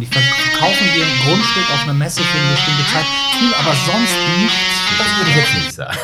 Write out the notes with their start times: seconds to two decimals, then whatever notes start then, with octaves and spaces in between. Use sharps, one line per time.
0.12 C#4
0.38 D#4
0.63 C#4
1.01 C4
1.41 A#3
2.17 F3
2.56 F#3
2.94 C#4
3.33 C4
3.67 F3
3.71 F#3
4.10 F3
4.48 F#3
4.86 G#3
5.25 A#3
5.44 C4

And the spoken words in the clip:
Die verk- verkaufen dir ein Grundstück auf einer Messe für eine bestimmte Zeit, tun aber sonst nichts für dich. Das würde ich jetzt nicht sagen.